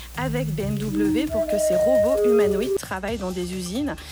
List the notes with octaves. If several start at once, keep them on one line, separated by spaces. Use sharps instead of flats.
D#3
C#3
D#4
E5
D#5
G#4
G4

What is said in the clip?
avec BMW pour que ces robots humanoïdes travaillent dans des usines.